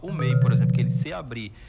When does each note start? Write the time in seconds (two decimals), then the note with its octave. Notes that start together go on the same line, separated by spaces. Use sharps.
0.08 D#3
0.19 B2
0.31 C#3
0.42 F3